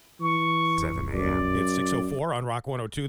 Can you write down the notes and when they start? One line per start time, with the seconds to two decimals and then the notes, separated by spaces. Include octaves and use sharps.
0.20 E3 C#6
1.14 F#2 D5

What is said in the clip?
7 a.m. It's 604 on Rock 102.